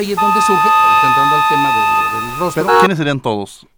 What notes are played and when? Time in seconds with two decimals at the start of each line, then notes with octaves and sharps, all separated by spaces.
0.17 A5 D#6
2.68 F#4 A#4 G#5 E6 F#6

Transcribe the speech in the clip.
ahí es donde surge, ahorita entrando al tema de lo del rostro. ¿Quiénes serían todos?